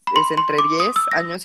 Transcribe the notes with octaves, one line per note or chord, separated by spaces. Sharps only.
B5
C6
C6
D6
D#6
E6
A#6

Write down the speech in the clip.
es entre 10 años